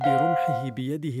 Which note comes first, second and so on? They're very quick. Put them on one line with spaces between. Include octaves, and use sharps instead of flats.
F#5 F5 C5